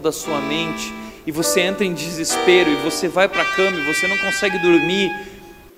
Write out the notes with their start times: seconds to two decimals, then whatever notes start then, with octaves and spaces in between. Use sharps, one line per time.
0.22 A3 E4 G4
1.40 D4 B4
2.29 B3 E4 G4 A#4
3.33 G4
3.72 G4
4.50 G#5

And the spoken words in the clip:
da sua mente, e você entra em desespero, e você vai para a cama e você não consegue dormir,